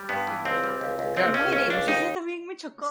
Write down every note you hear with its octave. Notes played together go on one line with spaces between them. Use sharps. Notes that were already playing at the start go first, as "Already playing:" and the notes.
Already playing: G3
G2 B3
E3
C#2 C4
G3
C#2
C#2
C#2 C4
C#2 C#4
C#2 C#4
C#2 D4
D#2 D#4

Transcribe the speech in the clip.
Sí, pues. Claro, pero muere. es que no se- Y eso también me chocó.